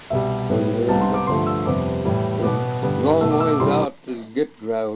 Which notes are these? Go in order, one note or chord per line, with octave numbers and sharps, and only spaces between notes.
C2 B2 G3 E5
A2 G3 B3
C2 C3 G3 B3 A5
C6
D6
G2 D3 F3 A3 C6
E6
F2 C3 G3 B3 D6
A2 E3 G3
B2 B3 D6
G2 D3 G3 B3
B2 A3 E6
D6
E6
D6
C3 E3 G3 C6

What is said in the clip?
put it in, but there's long ways out to get gravel.